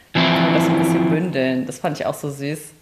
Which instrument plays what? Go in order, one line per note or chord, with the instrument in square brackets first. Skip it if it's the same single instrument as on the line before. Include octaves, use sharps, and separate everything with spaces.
[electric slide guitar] E3 F3 C4 E4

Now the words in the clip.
können wir das so ein bisschen bündeln. Das fand ich auch so süß.